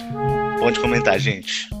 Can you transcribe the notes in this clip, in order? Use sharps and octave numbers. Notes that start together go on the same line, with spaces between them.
G#4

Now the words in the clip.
Pode comentar, gente.